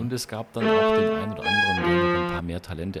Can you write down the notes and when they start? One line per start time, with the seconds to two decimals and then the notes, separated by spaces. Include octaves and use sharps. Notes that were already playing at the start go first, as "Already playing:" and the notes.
0.61 A3
1.46 G#5
1.81 F3